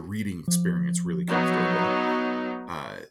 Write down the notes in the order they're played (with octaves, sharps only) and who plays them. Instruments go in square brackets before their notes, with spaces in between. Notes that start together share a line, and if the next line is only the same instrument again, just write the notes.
[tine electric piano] F3
[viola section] F#3 B3 D#4